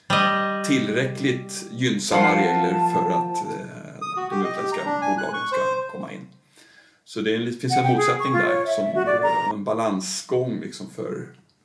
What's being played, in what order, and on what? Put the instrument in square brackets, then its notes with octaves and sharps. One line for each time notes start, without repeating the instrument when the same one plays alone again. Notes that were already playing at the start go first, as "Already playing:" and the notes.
[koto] G3 D#5
[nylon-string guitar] F3 A#3 [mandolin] F5 F#5 C6 [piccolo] A5
[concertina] D#6
F#4
G4
D#5
G4
A#5
D4
G#5
F#6
C#6
C5
[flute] F#5
G5
G#4
C#6
F4
C#5
E5
F#4
D5
A#5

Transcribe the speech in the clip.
tillräckligt gynnsamma regler för att eh, de utländska bolagen ska komma in. Så det finns en motsättning där som ju, och en balansgång liksom för